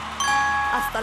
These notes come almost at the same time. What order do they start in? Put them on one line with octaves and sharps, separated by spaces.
C#6 G#6 G#5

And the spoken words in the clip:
Hasta